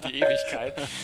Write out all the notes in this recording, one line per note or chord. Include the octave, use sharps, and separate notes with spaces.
C#5 D#5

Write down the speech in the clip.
die Ewigkeit.